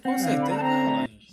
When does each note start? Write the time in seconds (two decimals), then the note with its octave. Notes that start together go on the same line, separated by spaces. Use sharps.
0.05 C4 F#5
0.23 F5
0.32 D3
0.42 B5
0.50 A#5
0.57 A5
0.61 C4 A#5
0.87 A3